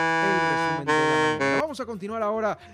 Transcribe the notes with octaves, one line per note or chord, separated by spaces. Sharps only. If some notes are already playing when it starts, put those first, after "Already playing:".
Already playing: E3
D#3
C#3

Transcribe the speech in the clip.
el resumen de la mañanera. Vamos a continuar ahora